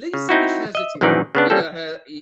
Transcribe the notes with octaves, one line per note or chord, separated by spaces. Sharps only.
C#3
C4 D#4 E4 F#4
D#5 E5
A#1 F#2 D#3 E3 D#4 D5
C#3 B3 D4
G3 A#3 C4 C#4 A4